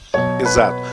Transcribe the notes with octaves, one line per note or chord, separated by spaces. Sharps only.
B2 F#3 C#5
B4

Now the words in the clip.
Exato.